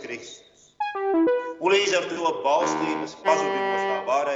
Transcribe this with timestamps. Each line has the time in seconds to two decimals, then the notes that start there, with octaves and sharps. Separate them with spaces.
0.80 G#5
0.95 G4
1.14 E4
1.27 B4
2.61 D#2
3.25 G3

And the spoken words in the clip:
Kristus. Un līdz ar to bauslības pazudinošā vāra